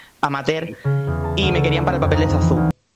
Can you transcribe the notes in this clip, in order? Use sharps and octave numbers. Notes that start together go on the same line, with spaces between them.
C#3
E2
A5
D2
A4
B4
C4
F2
D#4
F2
E3
D2